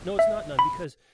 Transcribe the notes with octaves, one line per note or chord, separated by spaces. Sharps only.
E5
B5